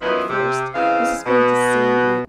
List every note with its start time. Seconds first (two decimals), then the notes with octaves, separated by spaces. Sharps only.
0.01 F#2 E3 F3 B3 D#4 E4
0.29 C3
0.74 C#3 E3 G#3 C4 F5
1.26 B2